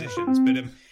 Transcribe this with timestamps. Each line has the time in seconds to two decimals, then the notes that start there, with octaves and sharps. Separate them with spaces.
0.07 B4
0.17 F4
0.27 C4